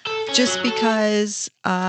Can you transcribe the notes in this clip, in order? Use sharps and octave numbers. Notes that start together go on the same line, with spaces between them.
A4
C#4
F#3
A4